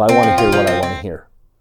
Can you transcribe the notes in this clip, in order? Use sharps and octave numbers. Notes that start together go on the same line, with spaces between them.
C4
F3
F4
F3
C4
C4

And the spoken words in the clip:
I want to hear what I want to hear